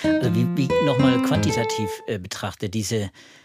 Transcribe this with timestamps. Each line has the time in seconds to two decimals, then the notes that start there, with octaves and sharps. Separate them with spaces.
0.04 D#4
0.23 F3
0.70 B4
0.99 C4
1.34 G#2
1.49 A4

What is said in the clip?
Also wie, wie nochmal quantitativ äh, betrachtet, diese,